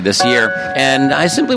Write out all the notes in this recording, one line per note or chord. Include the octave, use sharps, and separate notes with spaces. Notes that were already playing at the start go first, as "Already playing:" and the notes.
C#5 F#5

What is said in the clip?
this year. And I simply